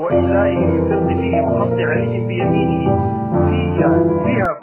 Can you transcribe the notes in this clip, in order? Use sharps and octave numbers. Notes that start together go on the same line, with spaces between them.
F2 C3 F3 D5
D5
D5
F2 E3 G3 C5
A#4
A4
G4
F2 C3 F3 A4
A#4
E5
A#2 F3 D5
A#4
C5
A#4
A4
A#2 G3
E2 C3 E3 G3 G4
A2 G3 G4
F2 D3 F3
G2 E3 G3 E4
F4
E4
A#2 G3 D4